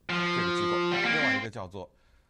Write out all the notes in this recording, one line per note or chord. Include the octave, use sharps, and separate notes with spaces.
F3
G3
A#3
C4